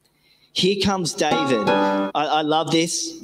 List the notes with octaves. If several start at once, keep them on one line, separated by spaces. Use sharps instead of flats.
C#4 C#6
G3 D4 G4 B4 G#5 A5 D#6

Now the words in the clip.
here comes David. I, I love this.